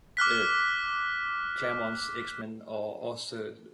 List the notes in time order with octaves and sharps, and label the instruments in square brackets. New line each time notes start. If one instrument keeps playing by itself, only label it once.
[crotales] D6 F6 F#6 B6